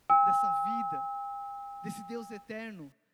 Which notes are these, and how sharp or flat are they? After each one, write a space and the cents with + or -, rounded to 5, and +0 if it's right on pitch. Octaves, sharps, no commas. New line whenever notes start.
G5 +45 E6 -30